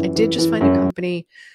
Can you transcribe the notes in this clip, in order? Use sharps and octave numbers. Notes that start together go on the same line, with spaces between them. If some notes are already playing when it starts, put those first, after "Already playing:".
Already playing: F#2 E3
E3
E3
F#2